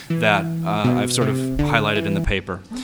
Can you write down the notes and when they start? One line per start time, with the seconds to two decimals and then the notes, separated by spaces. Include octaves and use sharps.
0.10 E3
0.84 B2
1.21 C3
1.59 D3
1.95 E3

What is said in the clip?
that uh, I've sort of highlighted in the paper.